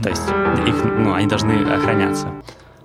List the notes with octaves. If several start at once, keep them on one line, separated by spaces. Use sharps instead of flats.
E1
G3
E2
D3
G3
D3
D3
E1
D3
D3
G3
D3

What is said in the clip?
То есть их, ну, они должны охраняться.